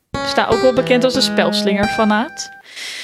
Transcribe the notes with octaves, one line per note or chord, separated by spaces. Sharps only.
C#4
G4
E3
G#3
G5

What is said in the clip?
sta ook wel bekend als een spelslinger fanaat.